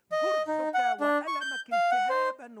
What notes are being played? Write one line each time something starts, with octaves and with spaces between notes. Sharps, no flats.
D#5
D#4
F#5
D4
C#6
G6
F5
F#5
C5